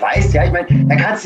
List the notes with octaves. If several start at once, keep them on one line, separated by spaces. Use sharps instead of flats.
C2 G2
C#3 E3 A3 C4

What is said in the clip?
weißt, ja, ich meine, dann kannst